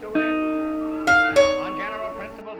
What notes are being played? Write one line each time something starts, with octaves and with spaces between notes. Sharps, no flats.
D#4
F5
C#5